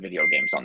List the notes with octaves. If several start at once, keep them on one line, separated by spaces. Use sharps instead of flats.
C7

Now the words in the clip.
video games on